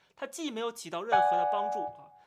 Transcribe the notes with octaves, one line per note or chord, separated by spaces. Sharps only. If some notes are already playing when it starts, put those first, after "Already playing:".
D5 F#5 G#5